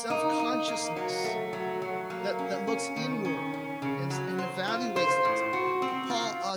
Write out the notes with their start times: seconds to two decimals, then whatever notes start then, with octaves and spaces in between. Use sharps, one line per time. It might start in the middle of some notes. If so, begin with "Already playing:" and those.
Already playing: A#3
0.10 D#4
0.39 D#4
0.68 A#3
0.96 F#3
1.24 A3
1.53 F#3
1.82 F#3
2.10 A#3
2.39 C#4
2.67 C#4
2.96 D#3
3.25 C#4
3.54 C#4
3.82 C#3
4.10 F#3
4.38 C5
4.68 F4
4.96 C5
5.25 A2
5.53 F#4
5.82 C4
6.10 F4